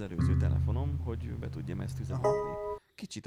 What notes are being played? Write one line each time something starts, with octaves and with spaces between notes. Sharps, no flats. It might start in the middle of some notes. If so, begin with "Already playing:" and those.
E2 G2 C3
G#4 D#5 B5